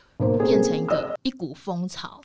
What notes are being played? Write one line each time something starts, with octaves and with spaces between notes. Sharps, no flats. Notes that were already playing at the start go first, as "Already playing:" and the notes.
B1 A#3 C5
A#3 C4 C#4 G#4 A4
D#5 E5 E6